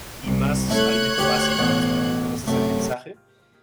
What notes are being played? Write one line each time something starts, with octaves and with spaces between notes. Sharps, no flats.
C2
A3 E4 A4 C#5 F#6 G#6
D2 G4 C6
A1 B2
F#2 C3 A3